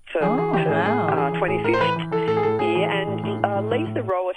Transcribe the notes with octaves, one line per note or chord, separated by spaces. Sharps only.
E3 G#4
E3 G#4
E3 G4
A2 G#4
A2 G#4
E3
G4
E3 G#4
E3
A2 G#4
A2 A#4
C5
E3 B4
E3
E3 A4
A2 A4
G#4
A2 A4
A2 G#4
E3 G#4
E3
A2
A2
A2
A2
A2
A2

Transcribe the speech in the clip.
for, Oh, for wow. uh, 25th year. And uh, Lisa Roet